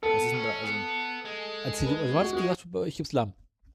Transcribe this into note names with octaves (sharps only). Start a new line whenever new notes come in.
B3 A4
C#4
B3
G#3
B4
F#4
G#3 F#4